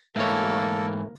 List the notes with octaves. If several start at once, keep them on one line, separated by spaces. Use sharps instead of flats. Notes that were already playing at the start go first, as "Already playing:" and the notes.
G#2 E3 A3 A#3 A4 C#5